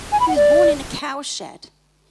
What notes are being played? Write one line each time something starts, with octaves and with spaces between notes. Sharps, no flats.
G#5
B5
F#5
D5